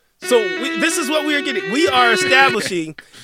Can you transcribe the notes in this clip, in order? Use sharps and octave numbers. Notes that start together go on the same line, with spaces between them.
F#4
E4
F#4
G4
F#4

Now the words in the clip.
so we, this is what we are getting. We are establishing